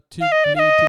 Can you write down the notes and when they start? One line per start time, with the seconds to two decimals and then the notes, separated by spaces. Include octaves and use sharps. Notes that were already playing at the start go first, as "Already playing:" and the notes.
0.21 F5
0.32 D#5
0.44 D5
0.56 F5
0.59 D#5